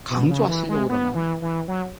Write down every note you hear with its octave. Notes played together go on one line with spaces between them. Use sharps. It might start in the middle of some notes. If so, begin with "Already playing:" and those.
B2
C#3
E3
G#3
B3
E3
E3
F#3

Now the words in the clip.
강조하시려고 그러나?